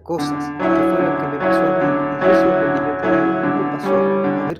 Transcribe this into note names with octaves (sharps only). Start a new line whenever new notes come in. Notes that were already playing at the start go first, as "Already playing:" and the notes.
D3
F#3 C#4 E4
D3
F#3 C#4 E4
D3
F#3 C#4 E4
D3
F#3 C#4 E4
D3
G3 C#4
D3